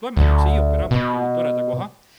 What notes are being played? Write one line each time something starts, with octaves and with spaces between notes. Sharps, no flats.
D2
B2